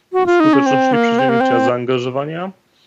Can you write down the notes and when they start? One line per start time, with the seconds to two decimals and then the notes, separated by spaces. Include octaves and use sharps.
0.13 F#4
0.26 F4
0.40 D#4
0.53 C#4
0.66 C4
0.93 A#3
1.19 C4
1.29 A#3
1.40 C4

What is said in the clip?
skuteczności przedsięwzięcia zaangażowania,